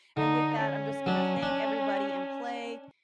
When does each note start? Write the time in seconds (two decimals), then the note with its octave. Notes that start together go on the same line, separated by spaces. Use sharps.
0.17 D3 D#4
0.59 C#4
1.06 F#3 D4
1.43 D4